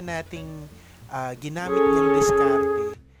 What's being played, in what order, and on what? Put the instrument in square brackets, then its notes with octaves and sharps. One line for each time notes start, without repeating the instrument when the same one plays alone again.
[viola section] C#4 A4 [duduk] G#4